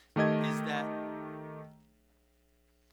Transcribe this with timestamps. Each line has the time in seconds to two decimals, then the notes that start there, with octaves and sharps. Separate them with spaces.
0.16 D#3 A3 G4 D#5 G#6